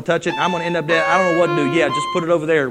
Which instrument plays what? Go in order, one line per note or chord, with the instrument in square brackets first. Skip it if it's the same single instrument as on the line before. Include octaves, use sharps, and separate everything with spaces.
[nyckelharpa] A5
C#5
F4
C6